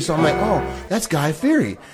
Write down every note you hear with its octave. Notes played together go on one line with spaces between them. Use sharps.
C2 C3 F3 F#5